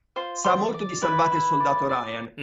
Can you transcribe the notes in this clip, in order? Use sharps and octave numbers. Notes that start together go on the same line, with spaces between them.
F4 C5 C6
C5 D5 C6
D5
E4 B4 B5
E4
D5
D5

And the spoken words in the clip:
sa molto di Salvate il soldato Ryan mm.